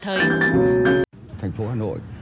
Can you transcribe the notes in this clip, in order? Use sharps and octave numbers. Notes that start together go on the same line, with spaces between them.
G6
G2 E3 A6
G6
A6
C#2 B2 F#3
C#3 F#3 G6